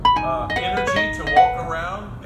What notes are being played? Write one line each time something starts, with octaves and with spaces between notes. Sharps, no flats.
B5
D#4 G#5
D#5
B4 F#5
B4
C#5
D#4 D#5
D#5
B4 F#5